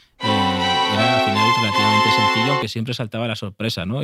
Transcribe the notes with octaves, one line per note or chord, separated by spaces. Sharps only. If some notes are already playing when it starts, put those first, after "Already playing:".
C4 F#4 A4 G5 B5
G5 B5
E5 G5
A5 C6
C4 F#4 A4 A5 C6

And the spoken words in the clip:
eh, era al final relativamente sencillo, aunque siempre saltaba la sorpresa, ¿no?